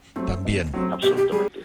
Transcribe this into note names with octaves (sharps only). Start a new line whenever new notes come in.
F#3 A3 C4
B2
F#3 A3 C4
B2 G4
G4
G3 G#4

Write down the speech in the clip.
También, Absolutamente.